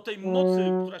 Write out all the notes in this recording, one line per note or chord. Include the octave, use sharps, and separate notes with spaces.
F#3